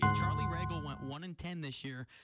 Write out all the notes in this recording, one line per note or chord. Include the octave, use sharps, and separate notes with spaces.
D2 G#2 F#5 C6 F#6